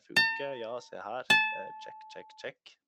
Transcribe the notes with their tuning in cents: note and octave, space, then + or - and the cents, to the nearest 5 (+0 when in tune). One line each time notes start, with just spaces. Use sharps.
A5 +45
A5 -20